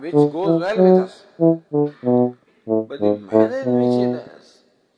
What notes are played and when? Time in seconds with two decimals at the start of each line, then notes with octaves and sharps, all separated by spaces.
0.14 D3
0.45 E3
0.77 F#3
1.41 E3
1.73 D3
2.05 B2
2.68 A2
3.01 G#2
3.33 A2
3.65 B2